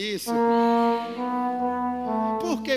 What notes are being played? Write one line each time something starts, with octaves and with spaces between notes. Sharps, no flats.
A#3
B3
B3
A3